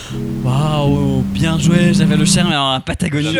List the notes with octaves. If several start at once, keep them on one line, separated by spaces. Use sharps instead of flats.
C3 G3 A#3 E4 G#4
E2 C#3 G3 C#4
C#3 E3 G3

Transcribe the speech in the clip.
Waouh, bien joué, j'avais le cher, mais en Patagonie.